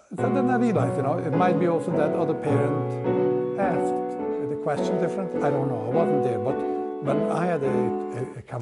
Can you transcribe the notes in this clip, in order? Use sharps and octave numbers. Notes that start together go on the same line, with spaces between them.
B2 G#3 B3 F#4
B2 F#3 C#4
D3 G#3 C#4 G#4 B4
A2 F#3 B3 E4
B2 A3 C#4 G#4
D3 F#3 B3 D4 F#4
F#3 B3 D4 F#4
A3 D4 A4
F#3 B3 E4 A4
E3 B3 D4 A4
G#3 B3 F#4 B4
A3 D4 F#4
G#3 B3 E4 A4
G#3 D4 F#4 A4